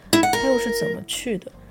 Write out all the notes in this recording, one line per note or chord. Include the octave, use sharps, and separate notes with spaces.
E4
F#5
A#4